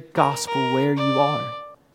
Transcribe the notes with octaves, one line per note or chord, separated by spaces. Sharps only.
A#4
A#4
D5